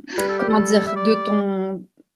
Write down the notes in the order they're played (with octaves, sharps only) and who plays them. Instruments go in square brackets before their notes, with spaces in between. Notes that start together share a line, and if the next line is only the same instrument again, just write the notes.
[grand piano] G3 [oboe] B4
[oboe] A4
G4
A4
E5
D5